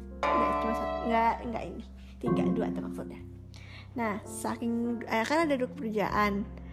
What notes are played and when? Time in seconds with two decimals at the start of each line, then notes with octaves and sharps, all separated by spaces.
0.23 D3 E5
2.26 F3 F#3 C4 F4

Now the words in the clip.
Nggak cuma satu nggak nggak ini tiga dua tuh maksudnya Nah, saking eh, kan ada dua pekerjaan.